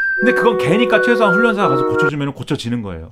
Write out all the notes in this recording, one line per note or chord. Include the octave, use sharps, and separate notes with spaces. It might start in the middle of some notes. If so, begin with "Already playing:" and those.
Already playing: G6
F#4 B4
F#6
F6
D#4 F#4 A#4 E6
F6